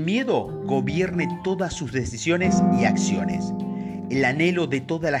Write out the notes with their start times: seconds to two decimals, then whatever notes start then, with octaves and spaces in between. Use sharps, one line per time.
0.17 C5
0.32 G4
0.48 D#3
0.62 G3
0.89 E2
1.06 F3
1.21 A5
2.42 F3 G3 G#3 B3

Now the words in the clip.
miedo gobierne todas sus decisiones y acciones el anhelo de toda la